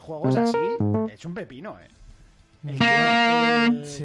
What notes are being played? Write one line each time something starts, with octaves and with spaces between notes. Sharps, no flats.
C3
A#3
A#4
G#2
A3
A#3